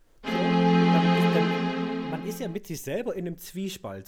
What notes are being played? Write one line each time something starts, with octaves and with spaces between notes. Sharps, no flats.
F3 A3 C4 G#4